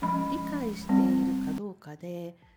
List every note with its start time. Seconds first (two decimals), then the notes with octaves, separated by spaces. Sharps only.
0.02 F3 G#3 C#4 B5
0.89 G3 C4